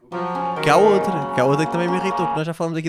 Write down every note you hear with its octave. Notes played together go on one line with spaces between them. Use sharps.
F3 F#3
C#4
D#3 F#3
A#3
C#3 F#3
C#4
F#3
A#3
C#4
A#3